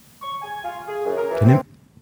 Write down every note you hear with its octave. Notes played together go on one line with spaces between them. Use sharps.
C#6
G#5
F4
G#4
F#2
A#4
E3
C4